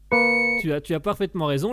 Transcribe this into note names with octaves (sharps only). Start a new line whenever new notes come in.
A#3 B4 C#7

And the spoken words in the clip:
Tu as, tu as parfaitement raison.